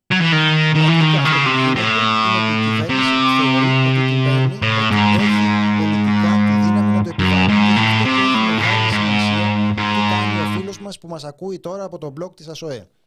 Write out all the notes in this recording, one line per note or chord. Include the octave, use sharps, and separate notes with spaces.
F#3
E3
D#3
D#3
E3
D#3
C#3
D#3
C#3
C3
A2
C3
A2
G#2
G#2
F#2
G#2
A2
C3
A2
G#2
A2
G#2
G#2